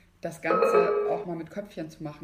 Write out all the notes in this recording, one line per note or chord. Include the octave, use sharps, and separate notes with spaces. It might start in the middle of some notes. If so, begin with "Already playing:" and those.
A#4
A#4
G#4